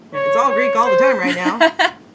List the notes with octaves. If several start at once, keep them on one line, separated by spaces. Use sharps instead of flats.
C#5
C#5
C5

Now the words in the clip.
Yeah, it's all Greek all the time right now.